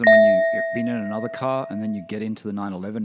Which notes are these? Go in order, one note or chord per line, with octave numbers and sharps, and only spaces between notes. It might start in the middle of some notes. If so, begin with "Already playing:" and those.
E5 A#6